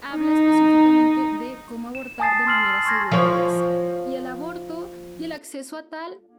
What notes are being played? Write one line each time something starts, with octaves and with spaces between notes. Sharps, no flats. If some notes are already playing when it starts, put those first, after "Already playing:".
D#4
E7
G#5 A5 D#6 A6 C7 E7
C6 E6 F6 C7 F#7
C6 C#6 F6 G#6 A#6
F3 C#5